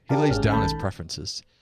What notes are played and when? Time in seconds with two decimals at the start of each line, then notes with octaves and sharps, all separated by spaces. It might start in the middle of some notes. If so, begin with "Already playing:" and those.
0.09 G4 A#4 D5 F5 A5
0.30 G1 G#2 G#3 C#4 F6
0.51 A#1 D#3 A4 A5 B5 G6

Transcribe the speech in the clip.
He lays down his preferences.